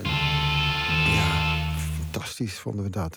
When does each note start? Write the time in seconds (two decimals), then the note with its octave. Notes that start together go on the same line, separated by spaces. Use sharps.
0.06 D2 C#3 F3 F4 A4
0.88 D#2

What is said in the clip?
En ja, fantastisch vonden we dat.